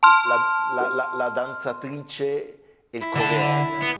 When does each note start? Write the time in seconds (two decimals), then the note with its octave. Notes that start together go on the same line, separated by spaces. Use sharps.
0.03 A5 C6 F6
3.01 E4
3.15 D3 A5
3.83 B3